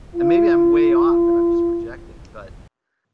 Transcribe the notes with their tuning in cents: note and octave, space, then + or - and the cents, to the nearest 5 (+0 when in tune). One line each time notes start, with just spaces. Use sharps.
F4 -40